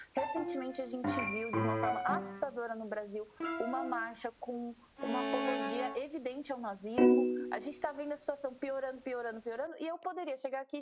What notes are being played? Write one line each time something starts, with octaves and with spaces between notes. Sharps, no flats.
A5
F4
G2
D7
A2
F#5
G3
E4 E5 F5
A3 C#4
B3 D#4 F#4 B4 E7